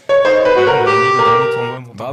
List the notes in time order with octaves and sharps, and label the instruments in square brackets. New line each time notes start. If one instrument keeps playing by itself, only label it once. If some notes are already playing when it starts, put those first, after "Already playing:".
[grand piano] C#5
[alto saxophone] D#4 [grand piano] C5
[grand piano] B4
[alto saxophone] F#4
[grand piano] A#4
[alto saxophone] G4
[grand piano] A#4